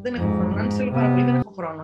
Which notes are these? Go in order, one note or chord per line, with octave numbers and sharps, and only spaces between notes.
F2 G#2
G#2
C3 B3